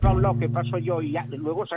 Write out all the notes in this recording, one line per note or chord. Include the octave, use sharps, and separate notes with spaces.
A#2 C#3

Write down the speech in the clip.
para un lado, que paso yo, y luego se